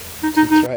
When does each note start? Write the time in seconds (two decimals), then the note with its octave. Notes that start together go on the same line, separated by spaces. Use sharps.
0.23 D#4
0.37 D#4
0.51 D#4